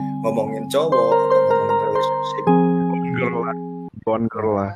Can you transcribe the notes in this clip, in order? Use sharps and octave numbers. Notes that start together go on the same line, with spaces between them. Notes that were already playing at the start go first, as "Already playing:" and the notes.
Already playing: D3 G3 C4 G#5
C5 C6
A#4 A#5
C5 C6
A#4 A#5
A#4 A#5
C5 C6
F3 C4 G#4 G#5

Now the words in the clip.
ngomongin cowok atau ngomongin relationship Bond girl lah. Bond girl lah.